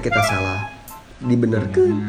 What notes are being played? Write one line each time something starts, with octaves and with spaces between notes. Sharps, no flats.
F5
D6
E5
G#5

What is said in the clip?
kita salah dibenarkan.